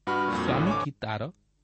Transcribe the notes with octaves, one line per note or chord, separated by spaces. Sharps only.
G2 F#4 B4 B5 F6
F2 A#2
A1 D3 E3 F3
C#5 G#5 D6